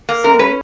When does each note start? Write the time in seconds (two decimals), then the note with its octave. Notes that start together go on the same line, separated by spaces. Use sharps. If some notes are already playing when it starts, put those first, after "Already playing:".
0.09 A#3
0.24 F#2 A#4
0.39 C#4 B4